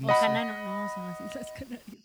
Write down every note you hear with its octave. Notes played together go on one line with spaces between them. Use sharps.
D#5 F#5 B5